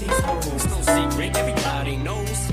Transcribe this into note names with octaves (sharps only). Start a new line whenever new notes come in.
F#3 C5
C#4 G#5
F#4
E3 D4 E5
G4 D#5
C#4